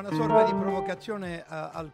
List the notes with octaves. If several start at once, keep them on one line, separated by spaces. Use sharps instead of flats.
D#3
A3 A#4
G3
G4